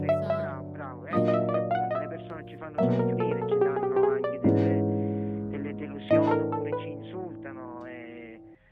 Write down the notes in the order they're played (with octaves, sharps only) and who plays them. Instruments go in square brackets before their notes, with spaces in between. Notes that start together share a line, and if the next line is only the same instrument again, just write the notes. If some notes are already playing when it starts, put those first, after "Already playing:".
Already playing: [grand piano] G2 D3 F#3
[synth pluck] E5
E5
[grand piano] A#2 F#3 A#3 D4 F4 [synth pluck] D#5
[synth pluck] D#5
E5
D5
D#5
F5
F#5
D#5
E5
[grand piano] B2 F#3 A#3 [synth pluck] E5
[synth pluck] A#4
A4
A#4
A4
G#4
G4
G#4
G4
G4
G#4
D5
[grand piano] G#2 E3 G#3 C#4
[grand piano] A2 E3 A3 D4 [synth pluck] D#5
[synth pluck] A4
A#4
A4
B4